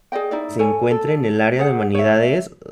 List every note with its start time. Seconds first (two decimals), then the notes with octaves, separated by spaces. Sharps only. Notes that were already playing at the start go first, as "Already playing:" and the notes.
0.12 G#4 D5 D#5 G5
0.31 D#4 E4 D5
0.59 A4 C#5 G#5
0.91 A4
1.59 G#4 C5 F#5
1.95 C#5 E5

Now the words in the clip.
se encuentre en el área de humanidades,